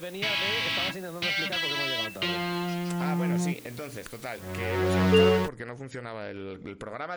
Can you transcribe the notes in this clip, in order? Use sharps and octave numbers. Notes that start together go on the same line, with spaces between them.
C#4 E4
G3
E4 E5
F3
F#2 F#3
A4 F7